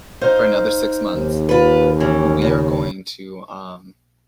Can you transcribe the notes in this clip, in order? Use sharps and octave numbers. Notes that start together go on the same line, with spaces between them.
D#4 C5 F5
D#2
F4 B4
E3 C#4
C#3